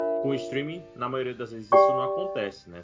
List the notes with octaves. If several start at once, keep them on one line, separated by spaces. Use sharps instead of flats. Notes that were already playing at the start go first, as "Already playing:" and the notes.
Already playing: D4 F4 A#4 C#5 E5
G4 D5 G5 C#6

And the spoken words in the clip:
com streaming, na maioria das vezes isso não acontece, né?